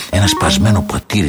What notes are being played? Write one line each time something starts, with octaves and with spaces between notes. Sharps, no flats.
G#3
D#4
F#4
G3
G#3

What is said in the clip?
ένα σπασμένο ποτήρι,